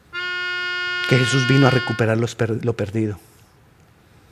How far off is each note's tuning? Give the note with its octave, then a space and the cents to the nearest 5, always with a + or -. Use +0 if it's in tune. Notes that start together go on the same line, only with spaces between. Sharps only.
F4 +45